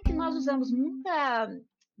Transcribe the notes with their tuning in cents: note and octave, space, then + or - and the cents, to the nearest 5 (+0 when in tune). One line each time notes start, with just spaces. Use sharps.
C4 +10